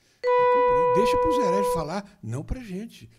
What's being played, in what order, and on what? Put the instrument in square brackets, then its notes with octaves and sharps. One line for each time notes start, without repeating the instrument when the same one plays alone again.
[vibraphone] B4 B5